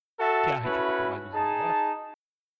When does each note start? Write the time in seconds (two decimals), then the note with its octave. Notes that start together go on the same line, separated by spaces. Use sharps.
0.20 F#4 A4 E5 A5
0.65 C#4 E4 F#4 B4
1.34 D#4 G#4 A5